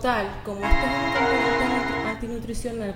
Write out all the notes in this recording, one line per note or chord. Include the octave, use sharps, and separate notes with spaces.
C#3 E4 C6 A#6 C7
A#4 F#5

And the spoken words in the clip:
tal, como este es un componente antinutricional,